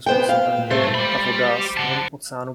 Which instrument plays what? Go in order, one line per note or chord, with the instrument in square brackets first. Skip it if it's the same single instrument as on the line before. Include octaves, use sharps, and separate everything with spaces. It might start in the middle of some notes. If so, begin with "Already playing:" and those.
[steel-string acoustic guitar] B3 C5 G5
F5
[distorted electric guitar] A3 [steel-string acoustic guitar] C5
[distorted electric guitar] G4 B5
F#5 A5